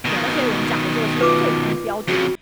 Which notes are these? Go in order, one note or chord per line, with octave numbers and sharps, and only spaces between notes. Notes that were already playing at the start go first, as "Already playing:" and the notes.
B2 D#3
F4 B4 D6 E6
F2 C#3 F#4